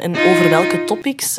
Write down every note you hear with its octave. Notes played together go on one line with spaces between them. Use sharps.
D#4 F4